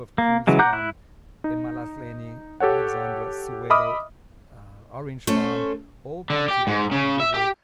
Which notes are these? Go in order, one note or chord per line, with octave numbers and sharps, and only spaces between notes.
A#3
C#3 E3 F#3 G#3
F#5 A#5 D6 F#6 G6
E4 F#6
D#4
G4 A4 C#5 F#5
D#5 E5 B5 D6 D#6 F6
A3 C#4 A4 C5
D3
G4
G#2
C#3
E5
G4